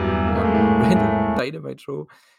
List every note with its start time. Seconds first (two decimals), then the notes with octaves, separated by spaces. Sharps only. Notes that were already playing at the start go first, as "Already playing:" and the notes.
Already playing: E2 G2 E3 F#3 G3
0.26 A#3
0.35 A3
0.44 G#3
0.53 A2 A3
0.96 A2 A3